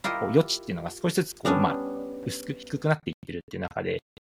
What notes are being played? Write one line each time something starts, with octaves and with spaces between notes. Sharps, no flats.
E4 F4 G4 A#4 D#5
G3 B3 C#4 D4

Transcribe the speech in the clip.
こう、余地っていうのが少しずつこう、まあ、薄く、低くなっていってるっていう中で、